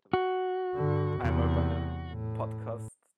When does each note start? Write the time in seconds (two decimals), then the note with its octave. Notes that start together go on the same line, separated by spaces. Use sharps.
0.13 F#4
0.75 G2 D3
1.18 E2 C3
2.11 A2